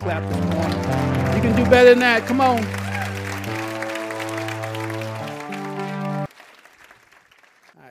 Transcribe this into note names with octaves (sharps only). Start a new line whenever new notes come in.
G2
F2
G2
C3
G2
A2
A2
G2
A2
D3
G3
G3